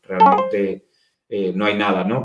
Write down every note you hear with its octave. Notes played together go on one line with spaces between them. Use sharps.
A4
C#4
G#4
C5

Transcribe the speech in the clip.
Realmente eh, no hay nada ¿no?